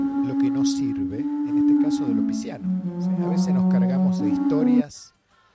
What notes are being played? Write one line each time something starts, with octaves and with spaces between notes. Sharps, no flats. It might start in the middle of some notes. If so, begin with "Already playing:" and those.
Already playing: C#4
D4
D4
C#4
A3
F#3
F3
F#3
F3
F#3
D4
C#4
B3